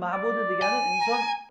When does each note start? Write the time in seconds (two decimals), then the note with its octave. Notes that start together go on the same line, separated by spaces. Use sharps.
0.13 D5
0.62 G#5
1.01 A#5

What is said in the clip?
ma'budi degani inson